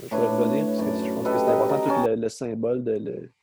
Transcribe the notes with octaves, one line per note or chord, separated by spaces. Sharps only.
A2 D4 B4 C#5
F#2 D5
G4 A4 B4 D#5
D#4 D#5
B4 D5 D#5 A#5
C#4 G5 A5 C#6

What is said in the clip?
Je vais revenir parce que je pense que c'est important, tout le, le symbole de,